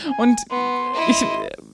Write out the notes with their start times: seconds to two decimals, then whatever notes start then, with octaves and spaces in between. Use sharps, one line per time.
0.10 G#5
0.50 B3 C6
0.94 E4 D#5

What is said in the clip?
Und ich,